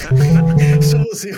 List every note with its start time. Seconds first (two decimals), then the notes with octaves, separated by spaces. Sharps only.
0.11 C3
0.20 D3
0.29 E3
0.56 D3